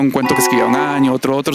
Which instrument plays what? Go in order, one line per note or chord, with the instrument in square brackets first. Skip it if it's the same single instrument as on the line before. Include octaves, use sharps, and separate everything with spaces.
[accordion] C4 F#4 [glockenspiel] A5 B5 B6